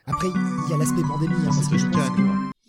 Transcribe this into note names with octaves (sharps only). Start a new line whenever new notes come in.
D3 D6
F#3 B3
D3 C#6
C#6
B3
F#3 C6
D3 B5
F#3 B3
D3 B5
F#3 B3
D3 C6
G3 C4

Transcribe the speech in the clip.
Après, il y a l'aspect pandémie, hein, Enfin, parce c'est que je pense que, quoi.